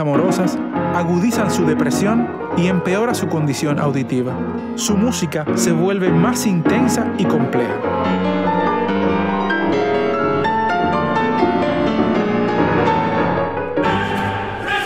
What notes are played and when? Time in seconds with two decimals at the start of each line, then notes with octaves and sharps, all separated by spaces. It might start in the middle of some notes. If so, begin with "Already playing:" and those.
0.13 A#2 F#3 B3 D#4
0.29 C#4 F4
0.43 B3 D#4
0.73 F#2 C#3 F3
1.32 F#2 C#3 F3 A#3
1.47 G#3 B3
1.62 G#3 B3
1.77 B3 D#4
1.91 F2 D#3 F#3 D#4 F#4
2.08 F4
2.19 F#4
2.29 G#4
2.40 A#4
2.50 F2 C#3 F3 G#4 B4
2.70 G#4 B4
2.90 F#4 A#4
3.10 G#2 D#3 F#3 D#4 F#4
3.36 D#4
3.39 C#4 F4
3.58 G#3
3.69 G#2 F3 A#3
4.28 F2 F3 B3
4.37 A#3
4.46 G#3
4.54 A#3
4.88 F2 F3
5.47 A#2 F#3 A#3
6.06 F2 C#3 F#3 G#3 B3
6.65 F#2 D#3 F#3 A#3 C#4
6.85 G#3 B3
7.05 A#3
7.24 A#2 A#3 C#4
7.28 F#3
7.40 F4 G#4
7.54 F#4 A#4
7.69 G#4 B4
7.83 F#2 F3 A#4 C#5
8.43 F#2 F3 B4
8.55 A#4
8.67 G#4 B4
9.02 F2 F3 A#4 C#5
9.22 G#4 B4
9.41 F#4 A#4
9.61 F3 F4 G#4
9.65 G#2
9.77 F#4 A#4
9.91 G#3 B3
10.06 A#3
10.21 F#2 D#3 F#3 G#3
10.70 G#3
10.80 F2 D#3 F#3 A#3
11.00 A#3
11.10 C#4
11.20 G#3 B3
11.40 A#2 F#3 D#4 F#4
11.69 C#4 F4
11.98 A#2 F#3 D#4 F#4
12.58 F2 D#3 F#3 A#4
12.68 B4
12.78 F#4 A#4
13.17 F#2 C#3 F3 A#4 C#5
13.37 A#4 C#5
13.57 G#4 B4
13.76 D#3 F#3 A#4 C#5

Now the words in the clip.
amorosas agudizan su depresión y empeora su condición auditiva. Su música se vuelve más intensa y compleja.